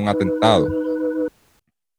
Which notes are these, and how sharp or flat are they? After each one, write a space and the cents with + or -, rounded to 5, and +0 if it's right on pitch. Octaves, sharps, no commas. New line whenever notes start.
D#4 +0 B4 +0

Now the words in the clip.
un atentado.